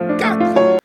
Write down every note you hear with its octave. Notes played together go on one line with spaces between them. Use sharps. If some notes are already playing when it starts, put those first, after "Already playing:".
Already playing: F3 A3 F4
D4
A3
F4
F#3 C#5